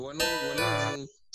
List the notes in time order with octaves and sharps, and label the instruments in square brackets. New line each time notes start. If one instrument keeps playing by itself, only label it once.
[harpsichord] D#4 A5 [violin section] B4
[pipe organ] A2 [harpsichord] B4 [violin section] D5